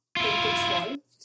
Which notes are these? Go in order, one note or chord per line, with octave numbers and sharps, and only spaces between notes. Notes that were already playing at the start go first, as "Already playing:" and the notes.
E4 F4